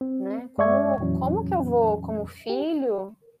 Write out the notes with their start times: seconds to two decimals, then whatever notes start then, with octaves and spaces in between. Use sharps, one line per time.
0.01 C4
0.58 F#2 G#3 D5 E5 C#6 G#6
0.98 F2 A#2 E3 F#3 C#4
2.50 G4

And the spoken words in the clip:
né? Como, como que eu vou, como filho,